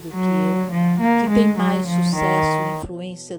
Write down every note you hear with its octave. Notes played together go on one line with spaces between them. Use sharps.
F#3
F3
A#3
G#3
F#3
F3
D#3